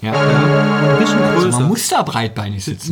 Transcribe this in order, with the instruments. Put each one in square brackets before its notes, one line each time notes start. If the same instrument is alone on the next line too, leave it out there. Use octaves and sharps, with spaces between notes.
[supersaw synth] D3 G#3 C#5 F6